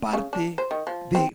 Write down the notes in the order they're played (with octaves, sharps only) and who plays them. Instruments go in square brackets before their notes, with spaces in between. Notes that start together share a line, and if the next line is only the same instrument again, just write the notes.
[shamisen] C#3
D4
C5
D#3
F3
C4